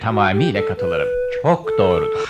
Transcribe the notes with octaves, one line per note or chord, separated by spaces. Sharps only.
F#4
G4
A4
B4
A4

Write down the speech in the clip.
tamamıyla katılırım. Çok doğrudur.